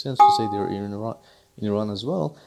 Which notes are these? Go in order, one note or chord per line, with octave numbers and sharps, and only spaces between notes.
G4 G#5 D#6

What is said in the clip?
sense to say they're in Iran, in Iran as well,